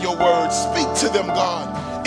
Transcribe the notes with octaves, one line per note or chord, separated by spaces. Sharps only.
B2 A3 D4 F4 F5
B2 A3 D4 F4
B2 A3 F5